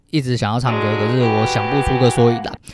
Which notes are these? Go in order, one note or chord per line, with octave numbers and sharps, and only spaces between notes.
F#3 G#3 D4
F#4 G4 B4 G#5
A#3 F#5